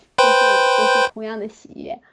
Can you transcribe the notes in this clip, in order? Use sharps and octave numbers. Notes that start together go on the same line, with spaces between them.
B4 C5 G5